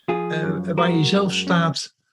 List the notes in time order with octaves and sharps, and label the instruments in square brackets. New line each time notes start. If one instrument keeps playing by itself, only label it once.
[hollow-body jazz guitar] F3 F4 G#4
F#2
G#3 F#4 A#4
F#2
C#4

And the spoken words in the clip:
uh, waar je zelf staat